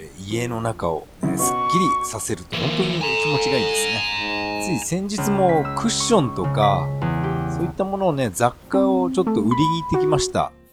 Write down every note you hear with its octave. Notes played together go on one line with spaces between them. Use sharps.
F3
F#2 C#3 E4
B2 C#4 F#4 C#6
E3 F3 A#3
A4 G#5 A#5
G#2
C#2
B6
E6
C#6
C#3
B6
E2
G4
C4
A3
B5
F#4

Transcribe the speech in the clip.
家の中をね、すっきりさせると本当に気持ちがいいですね。つい先日もクッションとか、そういったものをね、雑貨をちょっと売りに行ってきました。